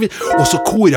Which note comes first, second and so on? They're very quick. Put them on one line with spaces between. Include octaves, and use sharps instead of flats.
A#4 G4 C5 F5 E4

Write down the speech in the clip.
fint. Og så korer